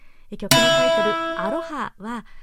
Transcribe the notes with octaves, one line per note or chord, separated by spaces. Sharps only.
E4